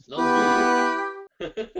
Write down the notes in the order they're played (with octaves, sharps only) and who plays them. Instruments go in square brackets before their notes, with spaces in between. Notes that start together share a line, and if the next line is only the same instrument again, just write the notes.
[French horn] B3 [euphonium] E4 [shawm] G4 [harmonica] B4